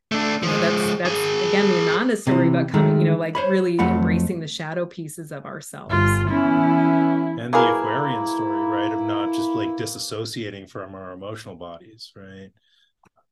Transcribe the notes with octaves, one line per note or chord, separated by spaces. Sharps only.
A3 D4
F3 G#3
G#4 A#4
C3 E3
D#3 G#3 A3
C5 C#5 B5
F2 F#3 A3 F#5 B5
G1 F4
E3 B3 C#4 E4
F#3 A#3 E4 G#4 A#4 B4 A5 A#5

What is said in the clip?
you know that's that's again the inanna story about coming you know like really embracing the shadow pieces of ourselves. And the aquarian story right of not just like disassociating from our emotional bodies right